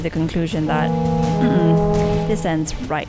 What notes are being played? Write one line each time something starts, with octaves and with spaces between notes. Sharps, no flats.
E3 A#3
G#3